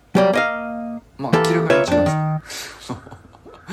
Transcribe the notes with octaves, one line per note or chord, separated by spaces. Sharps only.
F#3 G3 A#3
A#3 D#5 F5
E3 A#3 G4 A4
C#2 A#3 F4 B4 C#5 E5
F2 D4
D#3